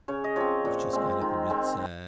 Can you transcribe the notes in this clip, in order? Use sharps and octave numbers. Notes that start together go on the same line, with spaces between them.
C#3 C#5
D#5
F3 C4 C#5
A#2
G#3 C4
D#3
G#3 C4